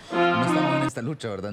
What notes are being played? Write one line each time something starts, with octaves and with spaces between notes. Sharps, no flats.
F3 C4 F4
D#4